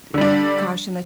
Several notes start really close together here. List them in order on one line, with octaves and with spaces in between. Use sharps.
D3 G3 D4